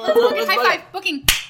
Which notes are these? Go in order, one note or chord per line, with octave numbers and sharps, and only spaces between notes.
D#5
A#4
B4
D5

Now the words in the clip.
Let's book it. Let's High book five. it. Booking.